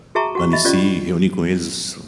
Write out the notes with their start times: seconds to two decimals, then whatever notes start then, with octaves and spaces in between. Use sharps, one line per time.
0.15 F#4 G#4 E5 A5 A#5 C#6
0.35 F#4 F#5 C#6
0.53 D#5 E5 B5
0.65 C#4 F4 G4 D5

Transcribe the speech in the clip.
da Nissi, reuni com eles.